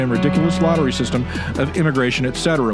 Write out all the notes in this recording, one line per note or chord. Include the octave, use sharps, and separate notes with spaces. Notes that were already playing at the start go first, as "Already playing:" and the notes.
F#3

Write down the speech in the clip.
and ridiculous lottery system of immigration, etc.